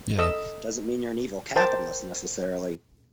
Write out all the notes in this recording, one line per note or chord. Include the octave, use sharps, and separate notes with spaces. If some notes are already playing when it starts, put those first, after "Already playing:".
A4 D#5 E6
A#4 C5 G5 A5